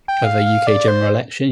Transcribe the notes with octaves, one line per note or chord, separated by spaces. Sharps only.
G5
F5
F5
D5
C5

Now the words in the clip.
of a UK general election.